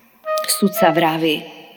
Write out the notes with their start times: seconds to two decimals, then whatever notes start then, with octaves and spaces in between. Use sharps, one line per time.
0.26 D#5
0.76 E5